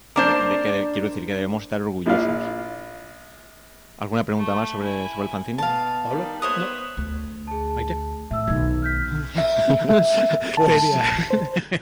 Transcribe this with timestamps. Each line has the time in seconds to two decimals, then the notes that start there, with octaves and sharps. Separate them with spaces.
0.16 A#3 D4 C5
2.06 A#1 E4 F4 D5 F5
4.35 A3
4.80 E4 G#5
5.58 B2 F5 A5
6.08 D#3 G3
6.42 B3 C5 C#5 E5 D#6 F#6
6.97 D2
7.47 G#4 A5
8.31 A2 E5 E6
8.47 B1 D#3 D#4 G#6
8.82 F6 G6 B6
9.38 E5
9.89 E5
10.57 A5
11.30 C5